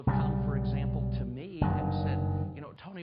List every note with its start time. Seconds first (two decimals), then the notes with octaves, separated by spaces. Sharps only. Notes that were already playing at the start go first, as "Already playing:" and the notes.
0.07 B1 C#3 E3 G3
1.61 F#1 G2 D#3